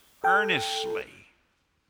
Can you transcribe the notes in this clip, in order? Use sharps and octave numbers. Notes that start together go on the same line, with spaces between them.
A4 G5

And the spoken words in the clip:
earnestly.